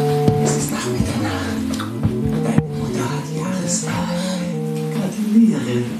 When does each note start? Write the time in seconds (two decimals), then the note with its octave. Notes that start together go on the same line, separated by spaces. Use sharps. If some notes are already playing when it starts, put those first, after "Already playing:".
Already playing: D3
0.83 B2
0.98 F#2
1.18 G#2
1.30 F#2
1.45 F#2
1.60 F2
1.76 G#2
1.91 A#2
1.99 D3
2.06 B2
2.22 D3
2.36 D#3
2.52 D#3
2.67 D3
2.88 B2
3.09 D3
3.22 D3
3.29 D#3
3.44 F#3
3.60 F3
3.82 D#3
3.91 F3
4.06 F3
4.22 F#3
4.37 F3
4.52 D#3